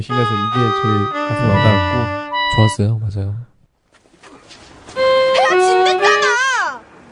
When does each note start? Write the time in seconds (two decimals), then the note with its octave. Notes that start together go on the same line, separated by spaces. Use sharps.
0.10 G#4 D#6
0.52 G4
1.13 D4
1.53 B5
2.31 B5
4.97 C5
5.51 F#4
6.00 G#4 D5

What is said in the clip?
씬에서 이게 제일 가슴에 와닿았고 좋았어요, 맞아요. 헤어진댔잖아!